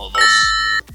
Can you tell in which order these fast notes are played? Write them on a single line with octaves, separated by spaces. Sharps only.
E6 A#6 A6